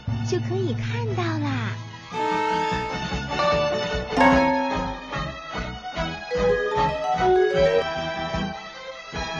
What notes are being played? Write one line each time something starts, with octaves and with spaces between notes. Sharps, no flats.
A2 C3 A#3
D#4 A4
D5
C4 F4 C#5 A5 A#5
B4
G#4
A5
D#5
F#5
F#4
G#4
C#5
A#4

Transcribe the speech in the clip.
就可以看到啦！